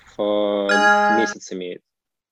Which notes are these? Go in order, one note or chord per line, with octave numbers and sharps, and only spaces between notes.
G#3 F6 G#6